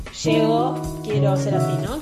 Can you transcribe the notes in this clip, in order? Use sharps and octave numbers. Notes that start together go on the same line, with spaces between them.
D#3 D#4 E4
F#4
C#3 C#5
C3 D#3 D#4 F#4 E5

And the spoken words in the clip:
llego, quiero ser así, ¿no?